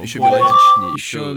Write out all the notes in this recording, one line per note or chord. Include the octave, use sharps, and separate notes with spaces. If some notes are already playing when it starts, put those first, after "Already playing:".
G5
C5
C#6
D6